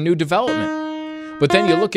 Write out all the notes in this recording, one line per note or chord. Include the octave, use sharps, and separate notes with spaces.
D#4
F4
F4